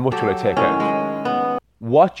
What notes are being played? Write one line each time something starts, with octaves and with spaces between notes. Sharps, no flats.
F#3 G4 A4
A2 D#3 C#4
G#3
B3